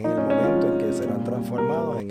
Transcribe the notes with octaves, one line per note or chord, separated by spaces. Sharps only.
F3 D#4
C#4
C3
C#4
G#3 F4
F3
G#3
C3
A#2
G3
G3
G3 A#4
A#2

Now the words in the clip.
en el momento en que serán transformados en